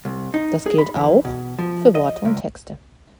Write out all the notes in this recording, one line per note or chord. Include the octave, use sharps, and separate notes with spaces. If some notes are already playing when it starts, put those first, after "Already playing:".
C2
D#4
G#4
B5
E2
B2
F3
D#5
C#2